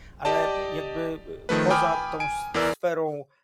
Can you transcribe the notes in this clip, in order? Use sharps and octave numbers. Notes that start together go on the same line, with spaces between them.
G4 D5 D#5 A5
D#3 F3 A3 B4
G5 G#5 B5 D6 D#6 F6
G#5 D7
E2 E3 A#4 D5 E6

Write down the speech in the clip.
ale jakby y, poza tą sferą